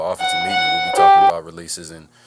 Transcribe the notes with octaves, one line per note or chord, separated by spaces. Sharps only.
F#5
F#5
G4